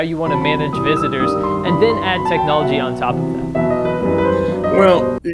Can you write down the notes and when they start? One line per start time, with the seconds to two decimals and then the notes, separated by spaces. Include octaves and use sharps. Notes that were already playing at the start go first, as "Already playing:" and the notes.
0.26 E2 C3 F#3 B5
0.34 A5
0.42 B5
0.73 A2 E3 G3 D#6
0.86 D#6
0.96 E6
1.20 G2 D#3 G3 D#6
1.43 C6
1.66 G2 E3 G3 B5
1.90 C6
2.14 B2 F#3 B5
2.25 A5
2.37 G5
2.49 F#5
2.60 B2 F#3 E5
3.07 E2 C3 F#3
3.55 E2 B2 F#3 E5
3.70 D#5
3.85 B4
4.01 F#2 E3 G3 B4
4.18 B4
4.25 C5
4.48 G2 F#3
4.64 D#5
4.74 C5
4.79 D#5
4.94 B2 G3 C5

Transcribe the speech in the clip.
you want to manage visitors and then add technology on top of that? Well,